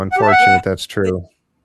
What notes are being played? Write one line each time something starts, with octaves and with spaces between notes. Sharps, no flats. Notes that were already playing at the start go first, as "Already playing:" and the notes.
F#5
G4
A5
E5
F#5